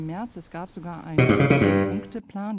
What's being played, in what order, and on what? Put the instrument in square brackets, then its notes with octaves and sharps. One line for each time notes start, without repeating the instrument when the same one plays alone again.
[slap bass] B2
G2
C#3
C#3
G2